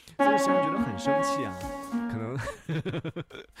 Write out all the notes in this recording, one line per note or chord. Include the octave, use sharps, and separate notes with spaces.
C#4
C#4
A#3
C#4
C#4
A#3